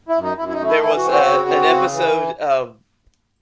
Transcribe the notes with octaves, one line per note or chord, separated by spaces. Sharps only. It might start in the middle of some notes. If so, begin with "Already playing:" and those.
E4
F#2
D#4
F#2 E4
E4
D#4
A3
E4
E3 E4
F#4
C4
F#4
C#3
C4
C#3
E3